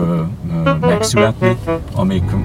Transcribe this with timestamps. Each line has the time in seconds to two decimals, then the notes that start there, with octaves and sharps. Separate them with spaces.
0.66 C#4
0.83 B3
0.91 G#3
1.00 A3
1.17 G#3
1.42 F#3
1.67 E3